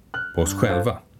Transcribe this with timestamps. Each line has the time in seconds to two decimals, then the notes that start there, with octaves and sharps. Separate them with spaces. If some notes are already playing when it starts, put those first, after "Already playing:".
0.14 F6 F#6
0.44 G2
0.69 F4 A4 C5